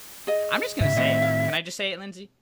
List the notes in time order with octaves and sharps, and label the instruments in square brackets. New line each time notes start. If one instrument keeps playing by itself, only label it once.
[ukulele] G#4 D#5
[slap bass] G#2 C#3 [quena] E5
[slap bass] A2 D#3 C4 [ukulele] D#5 F#5
[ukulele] F5